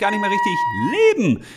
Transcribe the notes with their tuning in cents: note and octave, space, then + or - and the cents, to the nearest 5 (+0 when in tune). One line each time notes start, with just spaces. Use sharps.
A#5 +45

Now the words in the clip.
gar nicht mehr richtig leben,